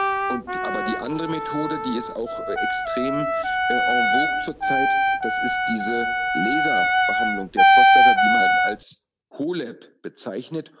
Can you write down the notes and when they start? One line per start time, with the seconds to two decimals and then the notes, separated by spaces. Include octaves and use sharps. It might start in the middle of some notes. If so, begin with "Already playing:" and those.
Already playing: G4
0.48 F#4
1.07 A4
2.26 E5
2.56 F#5
2.85 E5
3.44 F#5
4.62 G5
5.22 F#5
5.80 F#5
7.58 G5
8.18 F#5